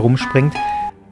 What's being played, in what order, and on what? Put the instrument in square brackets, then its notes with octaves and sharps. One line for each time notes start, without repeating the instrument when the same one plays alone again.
[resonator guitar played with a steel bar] B3
G#5